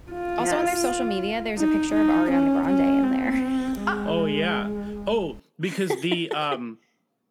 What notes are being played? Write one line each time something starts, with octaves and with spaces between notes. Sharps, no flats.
F4
D#4
D#4
C#4
C#4
C4
G#3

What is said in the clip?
Also on their social media, there's a picture of Ariana Grande in there. Oh yeah. Oh, because the um